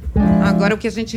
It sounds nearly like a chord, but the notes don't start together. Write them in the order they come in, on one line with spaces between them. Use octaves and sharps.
G#3 D4 F3 E4